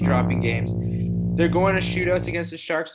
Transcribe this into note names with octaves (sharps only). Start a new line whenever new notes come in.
A#1 G#2 F3